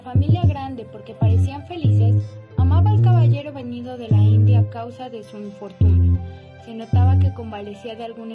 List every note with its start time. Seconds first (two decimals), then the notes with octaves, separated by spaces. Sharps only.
0.15 F#2
0.29 G#2
0.44 F#2
1.22 G#2
1.28 F#2
1.84 G#2
2.58 F2
2.72 F#2
2.84 G#2
2.98 A#2
4.11 G#2
5.81 F2
6.93 F#2